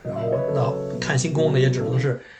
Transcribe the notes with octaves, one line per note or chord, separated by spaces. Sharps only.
C#3 F#3 D#5
E5
D#5
C#5
B4
C#3 F#3 A4
B2 F#3
B2 F#3
C#3 E3 A4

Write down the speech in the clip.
然后那看星空呢，也只能是